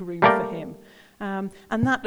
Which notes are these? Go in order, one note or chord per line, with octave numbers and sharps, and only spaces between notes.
G3 A3 A#3 A#4 D5 G5